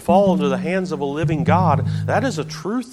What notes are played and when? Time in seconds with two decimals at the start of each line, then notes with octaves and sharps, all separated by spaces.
0.09 G3
0.26 F#3
1.23 D3
1.31 D#3
1.39 E3
1.47 G#2 F3
1.60 E3
1.73 D#3
1.82 D3
1.86 D#3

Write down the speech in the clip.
fall into the hands of a living God, that is a truth